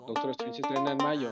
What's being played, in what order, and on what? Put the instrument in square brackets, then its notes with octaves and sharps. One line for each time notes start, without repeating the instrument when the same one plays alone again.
[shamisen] D4
A#3
D4
F4
D4
C4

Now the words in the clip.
Doctor Strange se estrena en mayo.